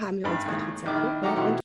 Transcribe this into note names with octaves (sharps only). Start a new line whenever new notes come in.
G#1 G2 B5
D#2 A2 G#3
A#1 D#3 E4 D6
F#3 G4 A4 A#5 D6
B2 E3 C4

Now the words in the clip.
haben wir uns Patricia Köper und